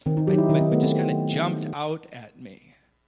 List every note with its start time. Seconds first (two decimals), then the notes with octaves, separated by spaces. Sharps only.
0.06 D#3 C4
0.17 D#4
0.27 F#3 G4
0.33 D#4
0.38 E4
0.49 D#3 D#4
0.61 C4
0.72 A3 B3
0.83 C4